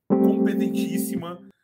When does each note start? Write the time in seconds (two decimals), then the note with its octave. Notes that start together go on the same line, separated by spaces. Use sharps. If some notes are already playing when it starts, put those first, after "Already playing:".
0.10 G3 A3 C4 G4